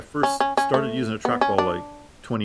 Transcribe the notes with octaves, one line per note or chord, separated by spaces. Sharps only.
C#4
C#4
C#4
A3
B3
C#4
D4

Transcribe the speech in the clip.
first started using a trackball like 20